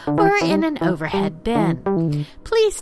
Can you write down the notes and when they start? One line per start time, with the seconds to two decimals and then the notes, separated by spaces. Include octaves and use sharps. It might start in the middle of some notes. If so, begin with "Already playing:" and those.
0.07 D3
0.18 E3
0.41 E3
0.51 G3
0.81 E3
1.13 G3
1.55 D3
1.59 E3
1.86 G3
1.97 E3
2.08 D3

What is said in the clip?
or in an overhead bin. Please